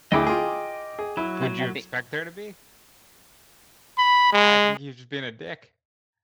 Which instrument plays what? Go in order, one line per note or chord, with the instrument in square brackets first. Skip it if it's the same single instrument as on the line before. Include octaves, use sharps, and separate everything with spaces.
[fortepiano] D2 E4 G#4 [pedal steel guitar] D#5 G5 D6
[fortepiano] F4 G#4
G#4
[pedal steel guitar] F#3 [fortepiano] E4
[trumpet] B5
G#3